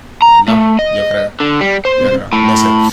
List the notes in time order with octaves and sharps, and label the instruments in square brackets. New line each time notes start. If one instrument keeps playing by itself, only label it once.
[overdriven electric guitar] A#5
A3
D#5
D3
G3
C5
A2